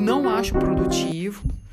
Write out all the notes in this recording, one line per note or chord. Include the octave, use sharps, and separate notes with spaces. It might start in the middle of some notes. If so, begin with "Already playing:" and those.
Already playing: B2 F#3 B3
F#4
F#4
G3 G4
D#3 G3 C4 F4 F#4
F#4
F4